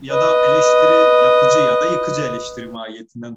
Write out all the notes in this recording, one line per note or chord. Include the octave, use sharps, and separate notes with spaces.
B4 D#5